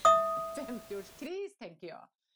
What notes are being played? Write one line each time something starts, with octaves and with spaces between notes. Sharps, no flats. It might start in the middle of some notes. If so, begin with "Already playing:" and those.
E5 D#6